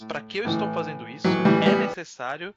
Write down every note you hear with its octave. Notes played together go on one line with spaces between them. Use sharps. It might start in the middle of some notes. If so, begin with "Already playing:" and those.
Already playing: A2
A2 E3
A2 E3 F#3
E3 G3
G3 B3